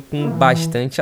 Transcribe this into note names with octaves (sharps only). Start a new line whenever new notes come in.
E4
A#3
E3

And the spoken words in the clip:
com bastante